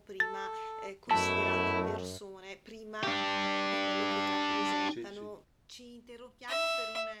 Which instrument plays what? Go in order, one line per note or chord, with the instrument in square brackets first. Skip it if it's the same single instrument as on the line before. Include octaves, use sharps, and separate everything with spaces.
[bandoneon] A4 [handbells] A6
[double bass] F#2 [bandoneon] B2 A3 [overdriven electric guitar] E4 [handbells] A5
[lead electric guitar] D4 G4
[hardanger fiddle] E5